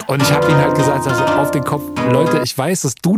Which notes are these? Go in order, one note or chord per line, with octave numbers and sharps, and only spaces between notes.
F2 D3 F3 B3 D4 F4
F4
C4 D#4
C4 D#4
F4
D#4
D4 F4
B2 G#3 B3
F4 G#4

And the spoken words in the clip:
Und ich habe ihn halt gesagt, dass auf den Kopf Leute, ich weiß, dass du